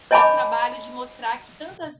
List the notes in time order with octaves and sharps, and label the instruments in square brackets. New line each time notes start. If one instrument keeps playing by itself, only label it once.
[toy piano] C#5 D#5 G#5 A5 B5 D6